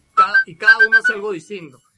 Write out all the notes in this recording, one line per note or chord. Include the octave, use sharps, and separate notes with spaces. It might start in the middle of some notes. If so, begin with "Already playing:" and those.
E6
G6
G6
G6
G6
F#6